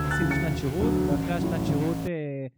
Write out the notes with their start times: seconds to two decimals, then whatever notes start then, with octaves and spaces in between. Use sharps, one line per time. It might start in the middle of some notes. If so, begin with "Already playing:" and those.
Already playing: D2 E6 G#6
0.11 F#6 A6
0.21 C#3 E3
0.31 A6 C#7
0.50 E1
0.80 D2 D3 F#3
1.09 A1
1.39 A2 F#3
1.68 A1